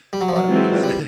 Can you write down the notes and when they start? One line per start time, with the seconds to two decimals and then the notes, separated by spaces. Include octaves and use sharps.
0.13 G3
0.21 F#3
0.29 F3
0.36 F#3
0.48 E3 G#3 C4 F4
0.83 G3